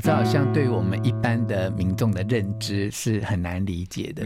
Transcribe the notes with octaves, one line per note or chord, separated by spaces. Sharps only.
A2 F#4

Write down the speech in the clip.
这好像对于我们一般的民众的认知是很难理解的。